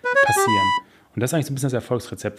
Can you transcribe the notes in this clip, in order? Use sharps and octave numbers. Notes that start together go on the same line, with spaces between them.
B4
C#5
G#5
G4
B5